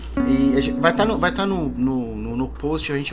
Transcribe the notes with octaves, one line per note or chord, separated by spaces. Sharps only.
B3 C#4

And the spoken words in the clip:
E gente, vai estar tá no, vai tá no, no, no, no post, a gente